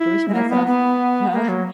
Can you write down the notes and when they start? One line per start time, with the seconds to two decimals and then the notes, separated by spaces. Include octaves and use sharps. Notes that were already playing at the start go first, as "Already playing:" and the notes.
Already playing: E4
0.28 G#3
0.34 A#3
0.50 B3
0.67 B3
1.32 A#3
1.49 F#3